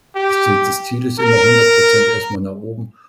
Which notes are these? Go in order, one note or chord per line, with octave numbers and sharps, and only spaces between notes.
G4
A#4